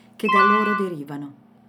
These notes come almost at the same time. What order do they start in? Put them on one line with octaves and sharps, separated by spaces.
E7 C6 B6 D6 F#6